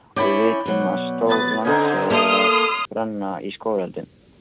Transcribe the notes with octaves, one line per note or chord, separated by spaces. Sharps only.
C#4 E4 D5 G5 B5
B2 F#3
B4 D#6 A6
D3 C4 C#4 D#4 A#5
A#3 A4 E5 C6 D#6 F6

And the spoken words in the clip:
og við vitum að stór landsveið er að brenna í skóreldum